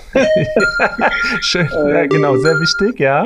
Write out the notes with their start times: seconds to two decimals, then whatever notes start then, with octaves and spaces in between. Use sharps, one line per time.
0.23 D#5
0.60 F6
2.11 G4
2.45 F6